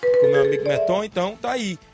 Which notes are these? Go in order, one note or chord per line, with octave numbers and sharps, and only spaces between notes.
B4
B4
A4
G#4
A4
D5
E5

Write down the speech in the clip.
com meu amigo Meton, então tá aí.